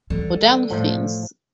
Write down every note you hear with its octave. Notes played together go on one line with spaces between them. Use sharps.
D3 E3 G3
A2 F3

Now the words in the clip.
Och den finns